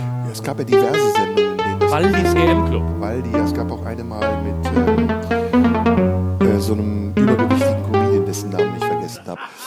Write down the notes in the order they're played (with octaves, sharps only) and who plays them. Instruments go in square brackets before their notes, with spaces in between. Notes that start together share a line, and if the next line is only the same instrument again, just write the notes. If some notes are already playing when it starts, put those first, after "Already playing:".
Already playing: [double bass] B2
A2
[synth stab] G4
G#4
A4
G#4
[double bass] G2 [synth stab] A4
[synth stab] G#4
[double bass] E2 [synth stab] G4
[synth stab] F4
F4
F4
E4
[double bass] F2
[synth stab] D4
[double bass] F2
[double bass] E2 [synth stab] C#4
[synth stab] C4
B3
A3
A#3
[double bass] F2 [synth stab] A3
[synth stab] A#3
[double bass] F2 [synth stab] B3
[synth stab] A#3
A3
A#3
[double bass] F#2 [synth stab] F#3
[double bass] F#2 [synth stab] G3
[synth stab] G#3
[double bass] G2 [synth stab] A3
[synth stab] B3
C4
C#4
G4
[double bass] G#2
[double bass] A#2 [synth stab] G#4
[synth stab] G#4